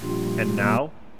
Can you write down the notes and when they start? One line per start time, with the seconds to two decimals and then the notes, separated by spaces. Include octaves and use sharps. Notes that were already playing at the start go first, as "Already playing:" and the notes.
Already playing: A#1 A#2 G3 C6
0.59 A#2 G3 A#3